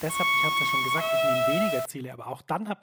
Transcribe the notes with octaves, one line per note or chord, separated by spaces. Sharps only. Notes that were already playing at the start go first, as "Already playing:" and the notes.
C#6
E5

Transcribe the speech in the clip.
Deshalb, ich habe es ja schon gesagt, ich nehme weniger Ziele, aber auch dann hat